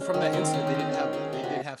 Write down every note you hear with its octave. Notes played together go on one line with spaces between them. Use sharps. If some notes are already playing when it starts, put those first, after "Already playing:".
Already playing: G#3 C#4
D#3
D#3 C4
C4 C#4
D#4
G#3
C#4
D#3
D#3 G#4
C3
F#4